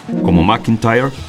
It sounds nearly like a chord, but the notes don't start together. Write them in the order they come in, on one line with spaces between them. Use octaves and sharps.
A#3 F3 D#4 F#3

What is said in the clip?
como McIntyre,